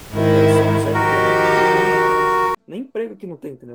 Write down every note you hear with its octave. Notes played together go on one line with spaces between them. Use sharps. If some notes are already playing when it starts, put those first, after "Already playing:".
G#2 D#3 E4
D#3 F3 F#4 G4 A#4